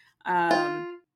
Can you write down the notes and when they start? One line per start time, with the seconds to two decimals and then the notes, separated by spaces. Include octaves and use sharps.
0.51 F4